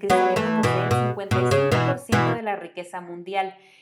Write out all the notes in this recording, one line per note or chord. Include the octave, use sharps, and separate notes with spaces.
F#3 B3
E3 A3
B2 E3
B2
B2
C#3
B2 E3
B2 E3